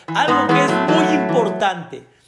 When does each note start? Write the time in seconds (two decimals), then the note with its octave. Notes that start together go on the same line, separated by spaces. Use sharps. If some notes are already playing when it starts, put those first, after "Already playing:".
0.08 E3
0.28 G#2 B3 D#4
0.49 E3 G#3 B3
0.68 A2 F#3 A3
0.88 E3 F#3 A3
1.09 A2
1.29 E3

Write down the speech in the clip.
Algo que es muy importante